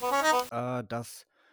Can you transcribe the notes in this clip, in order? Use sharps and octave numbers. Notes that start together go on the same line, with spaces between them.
B3
C#4
D#4
B3